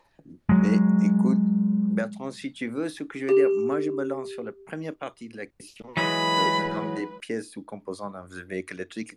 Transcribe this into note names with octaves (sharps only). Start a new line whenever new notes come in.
F#3 G#3
G4
E3 F#3 G#3 B4 B5